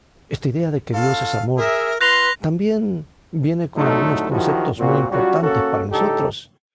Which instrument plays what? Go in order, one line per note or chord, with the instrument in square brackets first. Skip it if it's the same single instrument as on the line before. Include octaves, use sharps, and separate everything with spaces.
[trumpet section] C#4 F4 A4 [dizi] F5
[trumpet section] G#4 E5 [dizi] A#4
[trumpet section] F4 C6 [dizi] B4 [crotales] F#6 A#6 F7
[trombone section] C2 A2 D3 F#3 A3 D#4
D#3 F3 F#3 E4 F#4 G4
A#2 C4 F#4
F#3 G3 C#4 F4 F#4
A#3 C#4 F#4 A4
A2 D3 D#4 G4 A4